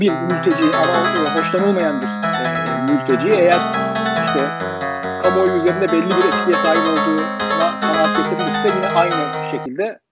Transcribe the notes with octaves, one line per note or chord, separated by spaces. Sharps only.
C3
E3
C#4
C5 D#5
C3 A4 C#5
G#4 C5
G#3 F#4 A4
E4 G#4
G#2 C5 D#5
D#5 F#5
E3 E5 G#5
G#2
G#2
G#2
E3 E5 G#5
F#5 A5
E3 E5 G#5
E5 G#5
C3
C3
E3
C2
A3 D#5 F#5
C2 E5 G#5
A3 E5 G#5
F#5 A5
E3 E5 G#5
D#5 F#5
E3
F#2
C#3
F#2
F#2 C#5 E5
F#2
E3
A3
F#3 C5 D#5
A4 C#5
G#2 G#4 C5
C4 A4 C#5
G#4 C5
G#2 A4 C#5
C5 D#5
G#2 A4 C#5
C4
G#2 G#4 C5
A4 C#5
C4 C5 D#5
G#3 F#4 A4
E4 G#4
G#3 G#4 C5
F#4 A4
D#3
D#5 F#5
G#3
F#5 A5
D#3 E5 G#5
E5 G#5
D#3
E5 G#5
C4 D#5 F#5
D#3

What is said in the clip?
bir mülteci ama e, hoşlanılmayan bir e, mülteci eğer işte kamuoyu üzerinde belli bir etkiye sahip olduğuna kanaat getirilirse yine aynı şekilde